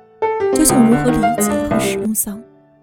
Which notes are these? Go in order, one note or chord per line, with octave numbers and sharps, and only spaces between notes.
A4
G4
C4
C#2
D3
D#3
F5
G#3
D4
C2
G3